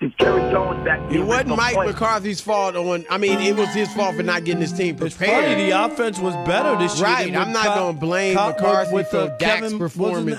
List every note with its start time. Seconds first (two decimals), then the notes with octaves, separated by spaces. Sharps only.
0.20 G#1 C#2 E3 B3 D4 F#4 A4 C5
2.48 A#4
3.10 B4
3.28 G#3 C#4 F5 A5 E6 G7
3.57 F#5 G5 A#5 B5 A6 C7
3.96 A3 A4
4.50 F3 G4
5.26 D4 D#4
6.14 F3 A5
6.57 G#3
7.39 G5
8.07 D#5